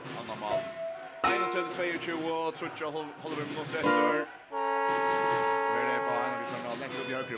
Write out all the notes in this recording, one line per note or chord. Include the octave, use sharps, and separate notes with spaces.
E5
F4 A#4 F#5 E6 A#6 D#7
A#3 D4 F4 B4
C#4 A4 A#5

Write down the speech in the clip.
Andra mål. 31-22, Trutja holder vi minutter etter. Og her er det på Heina Bjørn og Lektor Bjørk.